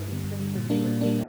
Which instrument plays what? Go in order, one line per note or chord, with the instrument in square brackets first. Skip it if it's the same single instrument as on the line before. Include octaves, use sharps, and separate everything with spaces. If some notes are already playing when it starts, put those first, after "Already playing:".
Already playing: [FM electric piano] G2
D3 G3
G2
D3 G3
A#2
G3 A#3 D4
A#2
G3 A#3 D4